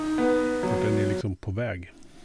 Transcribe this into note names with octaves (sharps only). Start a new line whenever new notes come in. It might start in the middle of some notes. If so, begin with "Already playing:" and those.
Already playing: D#4
B3
F#3